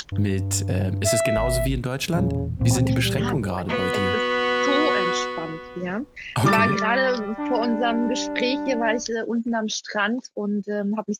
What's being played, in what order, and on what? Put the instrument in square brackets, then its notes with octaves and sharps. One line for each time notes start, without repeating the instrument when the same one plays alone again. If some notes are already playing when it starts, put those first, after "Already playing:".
[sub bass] G2
[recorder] E5
[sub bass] G#1
[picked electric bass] E1 A#2 E3 [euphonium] C#3
[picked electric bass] C#2 A#2 E3 [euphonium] C4
[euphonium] G3
[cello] B3 F#4
[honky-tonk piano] G3 D6 A6
[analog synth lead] D4